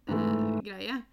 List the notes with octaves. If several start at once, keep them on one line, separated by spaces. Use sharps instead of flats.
G#2 E3 A3